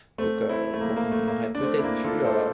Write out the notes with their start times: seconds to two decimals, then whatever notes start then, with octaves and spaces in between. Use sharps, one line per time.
0.18 A3 C4
0.49 C4 E4
0.73 A3
0.81 A#3
0.96 A#3
1.12 A3
1.27 A#3
1.55 D4
1.63 A3 C4
1.78 E4
1.83 A#3 D4
2.04 F4 A4
2.24 A4 C5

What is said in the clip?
donc, euh, bon, on aurait peut-être pu, euh,